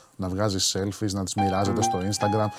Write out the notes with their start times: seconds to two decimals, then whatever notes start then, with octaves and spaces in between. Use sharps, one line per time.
1.38 G5
1.65 A#2
1.82 G5
2.21 G#5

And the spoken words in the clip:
να βγάζει selfies, να τις μοιράζεται στο Instagram.